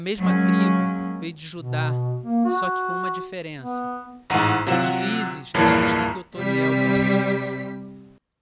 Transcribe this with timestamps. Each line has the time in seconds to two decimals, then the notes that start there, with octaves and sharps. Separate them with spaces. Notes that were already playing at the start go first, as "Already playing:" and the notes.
0.18 F#3 G#3 A#3 C#4
1.56 B2
2.22 A#3
2.45 F#4
3.60 B3
4.30 A1 G#2 F#5 A#5 D#7
4.66 C3 F#3 F4 F#5 E7
5.54 A#1 E2 G2 A#3 C#5 A5
6.35 C3 G3 B6